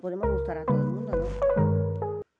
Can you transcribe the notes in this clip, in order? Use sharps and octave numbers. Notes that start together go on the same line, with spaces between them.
C#2 A#4
C#3 G3 A#3 B4
G1 B4
C#5
B4
G2 D#3 G#3 A#4
G#4